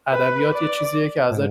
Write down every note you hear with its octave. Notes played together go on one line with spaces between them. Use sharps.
B4
D5